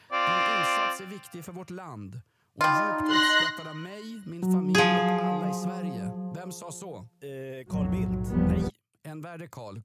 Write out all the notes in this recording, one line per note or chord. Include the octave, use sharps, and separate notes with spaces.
C4 F4 D5
G3 D#4 F4
C6 F#6 A#6
F#3
F3 G#4
B1 F2 A2 F#3
F1 E2 F3 G3 B3